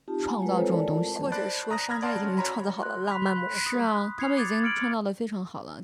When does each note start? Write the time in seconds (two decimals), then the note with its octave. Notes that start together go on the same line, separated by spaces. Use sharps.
0.08 C4 D#4 F4 G4 A5
0.26 A3 F#5 G#5 A#5
0.42 G#3 B4
0.55 C4 E4 F4 A4 C5 C#5
0.70 A#4 D5 A5
1.05 A5
1.32 C5 D5 A5 B5 F#6
1.71 A#5 D#6 F#6 A#6
1.89 A#5 B5 F6 G#6 A#6
2.02 D5 F#5 A5 C6
2.23 C#4
2.38 F#4 C#5 A#5 B5
2.82 C6 F#6
3.07 B5 F#6 B6
3.66 D#6
4.18 D#6 G#6 C7 C#7 F7
4.37 D6 G#6 A6
4.64 F6 C#7 D7 F#7